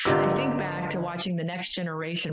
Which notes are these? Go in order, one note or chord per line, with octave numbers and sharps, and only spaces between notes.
G#1 D3 F4 G4 B4 D#5 A#5 E6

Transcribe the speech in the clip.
I think back to watching The Next Generation.